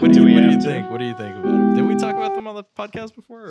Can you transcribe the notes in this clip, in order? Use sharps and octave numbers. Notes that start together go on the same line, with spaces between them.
F3 G#3 B3 E4 F#4
G#3 B3 E4 G4